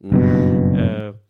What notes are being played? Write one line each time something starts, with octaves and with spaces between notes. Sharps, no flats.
F#1 G2 B2